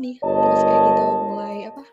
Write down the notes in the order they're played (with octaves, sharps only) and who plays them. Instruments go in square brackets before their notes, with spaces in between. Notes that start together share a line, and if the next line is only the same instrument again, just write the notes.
[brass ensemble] G1 A#4 C#5 D#5 A5